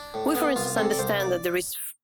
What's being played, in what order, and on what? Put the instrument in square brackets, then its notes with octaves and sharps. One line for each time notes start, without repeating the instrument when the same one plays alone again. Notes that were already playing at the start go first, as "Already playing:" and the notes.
Already playing: [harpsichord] D4
A2
B3
C2 F4
C3 A4
D5
C2 C5
D5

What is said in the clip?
we, for instance, understand that there is